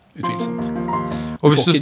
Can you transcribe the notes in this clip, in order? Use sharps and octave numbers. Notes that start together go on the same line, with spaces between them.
F3 C6
A#3
D#2
F3
A#5
D#2 C6
D#2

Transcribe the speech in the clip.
Utvilsomt. Du får, du...